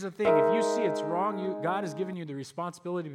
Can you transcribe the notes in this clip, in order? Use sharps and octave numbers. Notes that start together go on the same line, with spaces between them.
G#3 D#4 A#4 E5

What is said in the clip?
the thing if you see it's wrong, you, God has given you the responsibility to